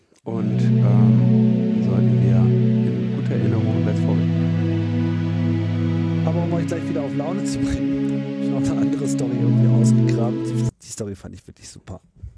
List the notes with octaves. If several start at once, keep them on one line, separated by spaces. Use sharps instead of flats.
B2 F#3 A3
G#2 E3 B3 E4
C#3 G#3 C#4
B2 A3 E4